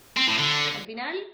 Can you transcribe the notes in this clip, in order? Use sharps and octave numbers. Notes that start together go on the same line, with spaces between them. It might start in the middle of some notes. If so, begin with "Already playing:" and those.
C4
A2
D3